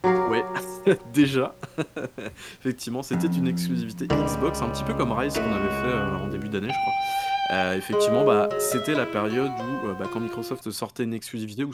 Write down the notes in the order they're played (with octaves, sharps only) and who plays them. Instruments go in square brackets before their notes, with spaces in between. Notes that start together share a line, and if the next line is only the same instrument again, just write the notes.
[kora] F#3 G4 A#4 F5
[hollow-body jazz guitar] F2
[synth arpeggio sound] C#2 [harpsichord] D3 D4 [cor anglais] G3 [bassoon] G#3
[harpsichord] A3 D#4 [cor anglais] F#4
[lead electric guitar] G5
[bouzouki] G#3
F#3
E5
E4
F#4
C5
F4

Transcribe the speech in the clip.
Ouais, déjà. Effectivement, c'était une exclusivité Xbox, un petit peu comme Rise qu'on avait fait euh, en début d'année, je crois. Euh, effectivement, bah, c'était la période où, euh, bah, quand Microsoft sortait une exclusivité, ou